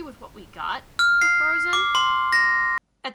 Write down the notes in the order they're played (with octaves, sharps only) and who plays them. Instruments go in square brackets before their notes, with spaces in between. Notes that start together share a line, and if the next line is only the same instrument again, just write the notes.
[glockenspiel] F6
C7
D6
C6
A#6